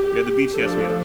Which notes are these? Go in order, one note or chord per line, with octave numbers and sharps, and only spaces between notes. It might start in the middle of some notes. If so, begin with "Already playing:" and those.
Already playing: G4
F3 A3 D4 A4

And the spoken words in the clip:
You had the BTS meal.